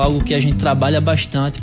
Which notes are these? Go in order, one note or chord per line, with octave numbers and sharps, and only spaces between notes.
E3
B3
G2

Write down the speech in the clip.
algo que a gente trabalha bastante